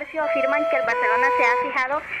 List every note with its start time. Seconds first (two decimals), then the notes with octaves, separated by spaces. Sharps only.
0.22 E5
0.91 B4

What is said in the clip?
Afirman que el Barcelona se ha fijado